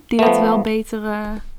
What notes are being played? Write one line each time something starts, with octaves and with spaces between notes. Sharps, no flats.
F3 A3 B3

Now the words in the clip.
Die dat wel beter eh,